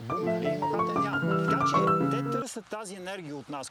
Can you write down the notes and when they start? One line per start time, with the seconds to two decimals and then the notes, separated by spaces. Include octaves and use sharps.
0.10 D6
0.18 A3
0.23 F3 E5
0.44 D3 E5
0.62 A#5
0.70 F3 A3
0.79 C#6
0.96 C#3 D6
1.13 F6
1.22 E3
1.27 G3 E6
1.48 C#3 E6
1.61 D6
1.74 E3 G3 C#6
1.87 E6
2.00 C#3
2.25 A#3